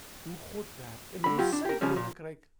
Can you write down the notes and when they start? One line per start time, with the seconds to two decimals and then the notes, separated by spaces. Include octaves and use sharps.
1.24 D3 B5
1.39 F#3 F4 G4
1.53 D4
1.65 G4 A#4
1.81 C#3 F3 G3 C#4
1.96 A#2